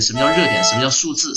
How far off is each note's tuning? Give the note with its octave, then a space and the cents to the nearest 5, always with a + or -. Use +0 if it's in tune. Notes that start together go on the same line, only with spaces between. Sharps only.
A4 -10 E5 +0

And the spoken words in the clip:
什么叫热点？什么叫数字？